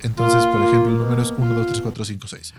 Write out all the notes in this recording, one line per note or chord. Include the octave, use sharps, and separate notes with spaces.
A#3 F4
A#3
B2
B2 F4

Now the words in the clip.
Entonces, por ejemplo, el número es 1, 2, 3, 4, 5, 6.